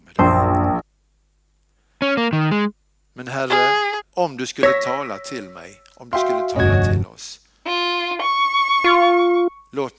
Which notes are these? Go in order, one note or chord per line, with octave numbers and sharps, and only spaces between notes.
A#1 F#2 C5
C#4
A#3
D#3
G#3
G#4
C#5 E6 A#6 B6
F#4 E5 F5 G5 C6
F1 D2 G2 C#4 F#4 D#5 G#6
F4
C#6
F4